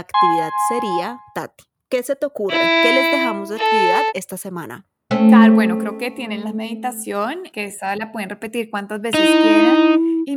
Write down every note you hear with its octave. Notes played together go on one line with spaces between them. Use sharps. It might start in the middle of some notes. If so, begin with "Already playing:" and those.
G#5 C6
E4
A4
A3 C4 C#4
D#4 E4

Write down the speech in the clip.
actividad sería, Tati, ¿qué se te ocurre? ¿Qué les dejamos de actividad esta semana? Car, bueno, creo que tienen la meditación, que esa la pueden repetir cuantas veces quieran. Y